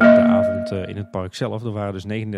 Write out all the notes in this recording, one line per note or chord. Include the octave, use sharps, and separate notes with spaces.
A#3 D#5